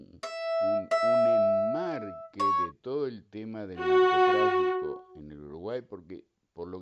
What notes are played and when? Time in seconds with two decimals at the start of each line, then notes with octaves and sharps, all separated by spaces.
0.23 E5
0.91 E5
2.40 C#5
3.80 F#4